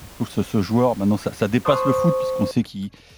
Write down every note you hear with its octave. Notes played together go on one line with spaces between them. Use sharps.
C5 A5 C6 C#6 D#6 F#6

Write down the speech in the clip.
trouve que ce, ce joueur, maintenant, ça, ça dépasse le foot, puisqu'on sait qu'il